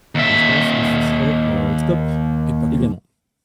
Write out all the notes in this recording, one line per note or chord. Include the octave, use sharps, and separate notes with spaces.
D#2 E5